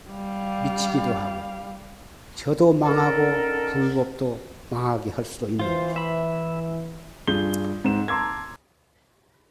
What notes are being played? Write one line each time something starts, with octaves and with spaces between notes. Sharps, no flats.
G3 F5
D3 D#3 C#4 A4 A#4
E3 F4 C5
E5 B5
G2 F4 G#4 G6 G7
G#2 C4 E7
A5 A#5 C6 D6 E6 G#6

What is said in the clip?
미치기도 하고 저도 망하고 불법도 망하게 할 수도 있는 것입니다.